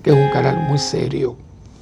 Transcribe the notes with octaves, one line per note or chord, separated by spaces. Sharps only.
C4 G#4